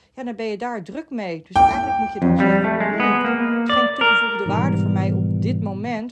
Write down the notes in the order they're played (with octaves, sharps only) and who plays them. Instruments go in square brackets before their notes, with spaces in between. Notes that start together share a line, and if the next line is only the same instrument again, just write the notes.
[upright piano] G5
[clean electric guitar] F2
G3
A3
G#3
B3
A#3
D5
A#4
[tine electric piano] G#2 B2 D#3 E3 G3 B3